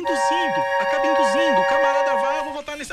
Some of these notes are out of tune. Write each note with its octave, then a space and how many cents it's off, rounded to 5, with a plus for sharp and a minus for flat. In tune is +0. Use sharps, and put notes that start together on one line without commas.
C#5 +0 G5 +0 A#5 +0